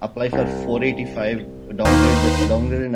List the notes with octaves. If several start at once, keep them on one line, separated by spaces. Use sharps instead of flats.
C2
D#2 D#3 A#3 D#4 B4 C5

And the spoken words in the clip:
apply for 485, downgrade, downgrade and